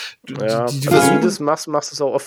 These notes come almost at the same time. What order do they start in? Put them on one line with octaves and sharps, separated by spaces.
F4 F#4 G#4 B4 C#4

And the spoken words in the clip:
Die, ja, die, die also versuchen, wie du es machst, machst du es auch oft